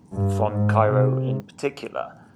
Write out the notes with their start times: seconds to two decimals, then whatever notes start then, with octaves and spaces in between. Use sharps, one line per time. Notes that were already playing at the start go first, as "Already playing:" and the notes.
0.13 G2
0.50 G#2
0.90 C3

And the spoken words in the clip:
from Cairo in particular,